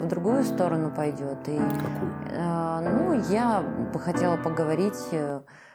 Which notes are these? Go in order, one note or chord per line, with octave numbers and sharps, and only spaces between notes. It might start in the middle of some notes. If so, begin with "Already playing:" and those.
Already playing: F2 B3
C3 E3 A3
E2 D3 G#3
E2 C3 E3 A3 C4
B2 B3 D4